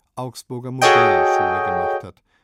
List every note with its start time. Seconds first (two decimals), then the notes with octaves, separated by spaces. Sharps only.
0.82 F#4 G#4 A4 C#5 D#5 G5